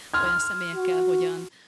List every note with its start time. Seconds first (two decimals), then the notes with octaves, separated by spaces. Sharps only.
0.14 C6 F6 G#6
0.74 F#4